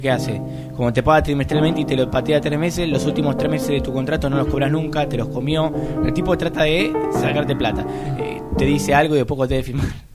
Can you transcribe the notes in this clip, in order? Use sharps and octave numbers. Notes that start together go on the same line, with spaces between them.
C2 C3 D#3
C2 C3 D#3
A#3
F#2 D3 C4
C4
A#3
C4
A#3
D2 D3 D#4
D#4
C4
D#4
D4
D2 C3 D#3 C4
D#4
F#4
D#4
A4
G4
C2 A#2 F#4
D4
D#4
F#4
G4
A4
G2 D3 A#4
A4